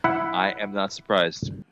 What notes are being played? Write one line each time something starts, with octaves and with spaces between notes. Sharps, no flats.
E4 F#5